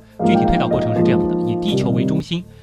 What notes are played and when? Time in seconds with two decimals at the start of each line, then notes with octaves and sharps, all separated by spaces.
0.19 G#2 F3 A#3 F5
0.35 G5
0.45 F5
0.71 D#5
0.96 G#2 F3 A#3
1.72 C3 D#3 G3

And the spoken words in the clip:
具体推导过程是这样的：以地球为中心，